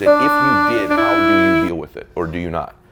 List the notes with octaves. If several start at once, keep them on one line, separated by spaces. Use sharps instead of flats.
D4 D5
D4
E4